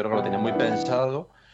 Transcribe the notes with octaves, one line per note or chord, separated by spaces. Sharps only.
B2 G3 B3 F#5
G5
E5
E3 B3 D4 F#5
F#5